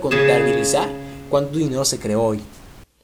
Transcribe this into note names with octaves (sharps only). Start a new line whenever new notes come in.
C#3 G#4 A5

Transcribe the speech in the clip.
contabilizar cuánto dinero se creó hoy.